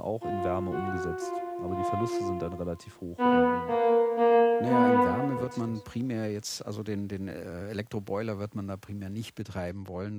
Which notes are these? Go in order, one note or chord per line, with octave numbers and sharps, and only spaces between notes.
F4
F#4
F4
F4
B3
A#3
A#3
B3